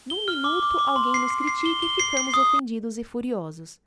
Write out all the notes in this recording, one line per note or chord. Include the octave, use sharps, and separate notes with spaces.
G7
F6
D6
D6
D6
C6
C7
C7
C7
G7
G7
C7
C7
D#6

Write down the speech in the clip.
Num minuto, alguém nos critica e ficamos ofendidos e furiosos.